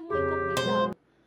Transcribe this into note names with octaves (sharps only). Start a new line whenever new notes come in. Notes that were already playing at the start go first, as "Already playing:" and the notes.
F2 C#3 G4 G#4 C#5
B2 F#3 G#3 C5